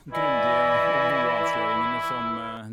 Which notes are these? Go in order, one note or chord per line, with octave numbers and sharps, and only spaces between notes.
E3 E4 D5 D#5 G#5